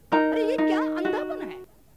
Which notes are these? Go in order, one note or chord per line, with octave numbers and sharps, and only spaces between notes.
D#4 A#4 A#5
D#4
F#4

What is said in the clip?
अरे, ये क्या अंधापन है?